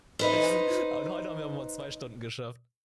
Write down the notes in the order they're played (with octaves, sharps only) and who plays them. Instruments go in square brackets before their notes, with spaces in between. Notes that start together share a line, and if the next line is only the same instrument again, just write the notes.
[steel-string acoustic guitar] D#4 B4 C5